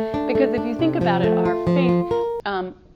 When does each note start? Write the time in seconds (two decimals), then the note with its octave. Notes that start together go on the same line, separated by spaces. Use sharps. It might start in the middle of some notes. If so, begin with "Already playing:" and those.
Already playing: A3
0.14 D4
0.35 A3
0.58 D4
0.79 C3
1.01 F3
1.24 A3
1.45 F4
1.67 F3
1.89 F4
2.11 A#4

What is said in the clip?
Because if you think about it, our faith um,